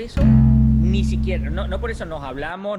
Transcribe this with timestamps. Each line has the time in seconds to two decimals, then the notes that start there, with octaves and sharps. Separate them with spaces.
0.17 C2 A3